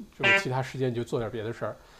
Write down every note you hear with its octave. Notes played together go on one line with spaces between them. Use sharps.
G3